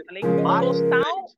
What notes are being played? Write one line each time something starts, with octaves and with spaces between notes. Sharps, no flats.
C#3 F3 G#3 A#4
D#5
C#5
B4
A#4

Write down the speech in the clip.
Falei que o total três.